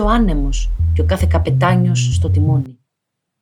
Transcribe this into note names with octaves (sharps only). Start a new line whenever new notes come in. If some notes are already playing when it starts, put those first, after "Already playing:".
E1
E2
E2
C3
B2
F2
F#2
C3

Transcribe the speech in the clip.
ο άνεμος και ο κάθε καπετάνιος στο τιμόνι.